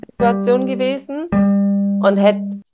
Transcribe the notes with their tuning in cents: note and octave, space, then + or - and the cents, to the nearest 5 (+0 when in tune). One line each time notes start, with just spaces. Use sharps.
G3 +5
G3 +30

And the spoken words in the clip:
der Situation gewesen und hätte